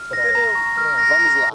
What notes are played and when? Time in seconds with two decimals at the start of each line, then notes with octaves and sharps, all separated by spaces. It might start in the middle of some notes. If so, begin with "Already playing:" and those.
Already playing: F6
0.13 A#6
0.35 A#5
0.55 C#6
0.78 F6
0.98 A#6
1.19 A#5